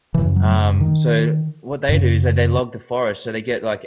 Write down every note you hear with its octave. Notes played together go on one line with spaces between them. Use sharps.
F#2 C#3 E3
F#3
D#3
F#2 C#3